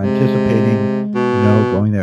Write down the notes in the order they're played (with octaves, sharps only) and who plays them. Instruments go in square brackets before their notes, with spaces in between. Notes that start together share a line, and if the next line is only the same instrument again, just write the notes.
[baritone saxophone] C3 [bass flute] G#3
[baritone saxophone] B2